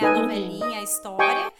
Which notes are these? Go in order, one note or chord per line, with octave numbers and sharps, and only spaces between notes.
D#4 A4 B4 D#5 G#5
D#5
G4 D#5 G5 G#5 C#6 D6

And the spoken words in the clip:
A novelinha, a história.